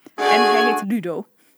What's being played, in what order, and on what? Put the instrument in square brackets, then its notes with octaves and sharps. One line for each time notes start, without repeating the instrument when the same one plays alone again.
[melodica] A3 F#4 [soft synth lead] D4 [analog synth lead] G#4 [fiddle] D5 G#5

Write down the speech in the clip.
en hij heet Ludo.